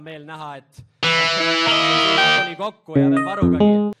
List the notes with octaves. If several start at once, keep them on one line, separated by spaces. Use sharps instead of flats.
E3 B4
E4
A#3 D#5
G5
C#3
D#5
F2
G#3